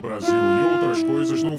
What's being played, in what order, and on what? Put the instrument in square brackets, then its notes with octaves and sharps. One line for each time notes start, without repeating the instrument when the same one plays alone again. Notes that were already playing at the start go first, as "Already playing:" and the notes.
[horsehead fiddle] F4
E4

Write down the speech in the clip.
Brasil e outras coisas não